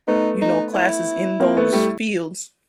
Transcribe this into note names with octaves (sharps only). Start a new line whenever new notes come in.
A3 B3 D#4
D#4
E4
A#3 C4
A3 B3
G3 A3